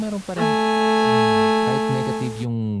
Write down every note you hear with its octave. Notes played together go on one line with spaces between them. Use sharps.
A3 G#5